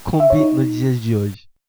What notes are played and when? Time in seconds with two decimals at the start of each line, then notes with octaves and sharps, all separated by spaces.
0.20 E5
0.30 C#5
0.40 D#4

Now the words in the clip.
Kombi nos dias de hoje?